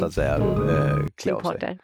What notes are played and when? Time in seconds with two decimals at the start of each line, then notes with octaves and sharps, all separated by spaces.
0.17 A1
0.37 A#2 D3 G#3
0.56 D2 G#2 D#6